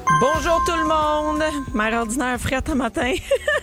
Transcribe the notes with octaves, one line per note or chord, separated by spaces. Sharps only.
C6 G6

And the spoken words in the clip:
Bonjour tout le monde. Mère ordinaire frette un matin.